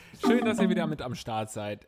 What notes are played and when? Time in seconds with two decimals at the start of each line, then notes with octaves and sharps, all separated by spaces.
0.23 A#3 B3 D4 G4
0.42 A#3
0.58 F#3 A3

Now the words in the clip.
Schön, dass ihr wieder mit am Start seid.